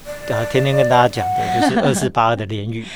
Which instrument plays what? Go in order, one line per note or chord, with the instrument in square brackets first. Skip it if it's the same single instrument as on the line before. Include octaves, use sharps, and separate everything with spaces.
[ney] D5
F#5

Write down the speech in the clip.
啊，天天跟大家讲的，就是 二四八二的联宇。